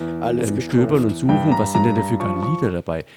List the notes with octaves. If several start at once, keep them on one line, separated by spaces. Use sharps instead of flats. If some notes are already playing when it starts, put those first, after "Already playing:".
Already playing: E2
E2
E2
G2 G5
A#5
G2 A#5
A#5
F3 C#6
C#6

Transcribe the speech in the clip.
ähm, stöbern und suchen, was sind denn da für geile Lieder dabei.